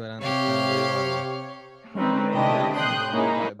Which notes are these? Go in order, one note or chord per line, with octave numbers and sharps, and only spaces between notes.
C3 G4 C#5 F5
G#3 C4 C#4 D#4 B4
C3 A3 D4 E4 G4 D#5
G5 C6 D#6 F#6 G6
A#3 C#4 D#4 E4 G#4